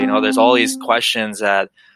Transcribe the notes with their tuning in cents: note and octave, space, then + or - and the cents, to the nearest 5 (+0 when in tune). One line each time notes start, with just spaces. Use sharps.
C4 +10